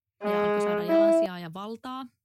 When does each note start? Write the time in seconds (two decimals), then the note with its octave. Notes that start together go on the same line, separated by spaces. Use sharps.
0.23 G#3
0.88 E4